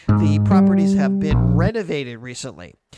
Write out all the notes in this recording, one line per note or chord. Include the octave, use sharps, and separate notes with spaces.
G#2
G3
A#1